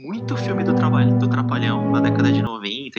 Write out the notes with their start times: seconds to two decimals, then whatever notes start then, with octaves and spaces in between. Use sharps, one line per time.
0.16 A#2 G3 B3
1.47 A2 E3 G#3 C#4